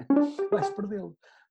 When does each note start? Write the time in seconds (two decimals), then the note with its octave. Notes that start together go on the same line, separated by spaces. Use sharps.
0.10 C#4
0.16 D4
0.39 G4
0.52 G#4
0.62 G4